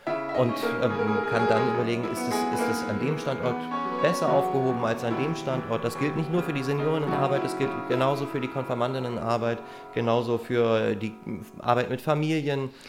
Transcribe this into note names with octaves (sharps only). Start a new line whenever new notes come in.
C#3 E4 E5
E5
D#4 D#5
C#4
A#3 A#4
C#3 G#4
A#4
G#4
A#4
G#4
F#3 A#4
G#4
A#4
G#3 G#4
F#2
E4
B3
G#3 G#4
B4
A#3 D#4 A#4
E3
E2 B3 B4
C#4 C#5
F#3
B4
C#4 C#5
E2 F#3 F#4
B2
D#2 E4
E3
D#2
C#3
C#3 D#4
F#3 F#4
D#4
E4
C#3
E4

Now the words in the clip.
und ähm, kann dann überlegen, ist es, ist es an dem Standort besser aufgehoben als an dem Standort. Das gilt nicht nur für die Seniorinnenarbeit, das gilt genauso für die Konfirmandinnenarbeit, genauso für die Arbeit mit Familien,